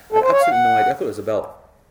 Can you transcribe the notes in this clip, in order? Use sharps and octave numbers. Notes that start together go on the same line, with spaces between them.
A4
C5
C#5
F5
F#5